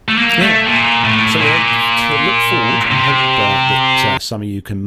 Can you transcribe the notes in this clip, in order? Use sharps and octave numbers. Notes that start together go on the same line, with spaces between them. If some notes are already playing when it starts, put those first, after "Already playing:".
A3
A#3
A3
A#2
A2
A#2
C3